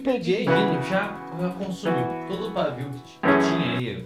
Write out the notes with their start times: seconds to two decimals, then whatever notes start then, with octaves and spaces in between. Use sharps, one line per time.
0.47 C#3 E3 B3 F#4 B4
1.85 E3 B3 F#4
3.23 F#2 E3 A3 C#4 G#4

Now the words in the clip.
empolguei. dirigindo já, já consumiu todo o pavio que tinha aí,